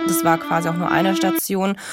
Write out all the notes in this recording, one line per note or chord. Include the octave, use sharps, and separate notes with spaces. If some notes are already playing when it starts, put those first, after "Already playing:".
Already playing: E4
D4
E4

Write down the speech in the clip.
Das war quasi auch nur eine Station